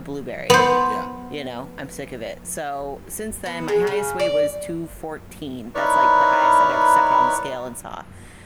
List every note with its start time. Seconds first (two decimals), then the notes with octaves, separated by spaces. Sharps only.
0.50 B3 C5
3.46 B3
3.68 G#3
3.87 C#3
4.20 D5
5.75 D#4 E4 A#4 B4 C#5 D5